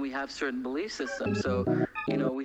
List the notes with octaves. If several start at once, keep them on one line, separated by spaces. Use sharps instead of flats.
C#5 G5
G#2 G3 G#3 G#5 E6
F#2 G3
B2 D#3 F#3 D#4 E4 F#4
A5 D#6
D#3 G#3 C#4 E4 G4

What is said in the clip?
we have certain belief systems. So you know we